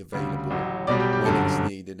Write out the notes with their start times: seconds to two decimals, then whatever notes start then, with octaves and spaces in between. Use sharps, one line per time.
0.12 D2 C#3 G3
0.50 A1 A2 F#3
0.87 B1 B2 G3 D5
1.00 G4
1.13 G4
1.25 G1 F#2 D3 A4